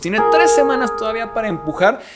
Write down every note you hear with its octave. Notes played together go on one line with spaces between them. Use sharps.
G#4 A#4